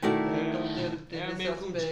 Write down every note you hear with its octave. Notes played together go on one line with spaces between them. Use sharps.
D#3 A3 E4 F#4 A#4 D5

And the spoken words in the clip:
E aí, é, então teve, teve é esse meio que um,